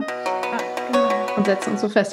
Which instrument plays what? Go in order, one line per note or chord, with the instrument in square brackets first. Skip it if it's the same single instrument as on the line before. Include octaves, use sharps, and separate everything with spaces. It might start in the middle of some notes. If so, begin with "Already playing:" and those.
Already playing: [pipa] D#5
B2
F#3
B3
B2
B2
B3 C#5
B2
B3
B2
B2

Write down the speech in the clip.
Ne? Ja, genau. Und setzen uns so fest.